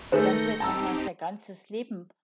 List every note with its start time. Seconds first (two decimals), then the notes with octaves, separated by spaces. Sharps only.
0.12 D#3 A3 G#4 B4 C5 G6 A#6 C#7
0.60 C4 D#4 G4 A5 A#5 E6